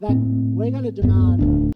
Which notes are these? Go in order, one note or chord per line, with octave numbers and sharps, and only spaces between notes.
A2 C4
E1 G2 B3
D1 D2 D4